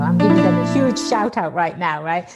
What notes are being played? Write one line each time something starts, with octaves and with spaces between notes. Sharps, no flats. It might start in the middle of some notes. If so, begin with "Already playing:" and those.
Already playing: A#2 F3 A#3
D4
E4
D4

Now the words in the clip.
I'm giving them a huge shout out right now, right?